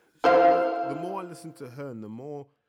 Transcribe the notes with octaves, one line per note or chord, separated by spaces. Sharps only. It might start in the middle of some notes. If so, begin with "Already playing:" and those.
E4 C5 F5